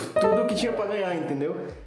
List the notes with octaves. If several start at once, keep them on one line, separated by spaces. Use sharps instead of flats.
D#5
A4
D#5